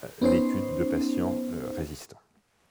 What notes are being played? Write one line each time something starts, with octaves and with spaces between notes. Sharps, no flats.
B3 C#4 D#4 C5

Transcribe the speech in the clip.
euh, l'étude de patients résistants.